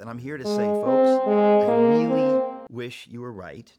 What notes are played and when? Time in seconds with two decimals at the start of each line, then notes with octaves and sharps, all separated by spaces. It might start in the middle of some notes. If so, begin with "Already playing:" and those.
0.45 G#3
0.86 C4
1.27 G#3
1.68 A#3
2.09 C4